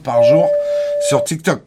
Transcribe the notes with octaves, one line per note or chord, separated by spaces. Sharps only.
D5